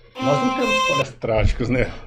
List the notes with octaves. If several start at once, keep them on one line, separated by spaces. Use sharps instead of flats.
C4
C5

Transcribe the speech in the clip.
nós não temos histórias trágicas, né?